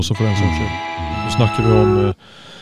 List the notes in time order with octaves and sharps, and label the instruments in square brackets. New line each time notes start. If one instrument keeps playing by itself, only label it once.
[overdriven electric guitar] E4 G#4 [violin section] B6 D7
[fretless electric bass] G#2 [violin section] E6
[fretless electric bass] A#1 [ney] F#4